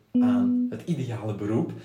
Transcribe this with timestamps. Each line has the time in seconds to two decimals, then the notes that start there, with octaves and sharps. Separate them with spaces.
0.15 B3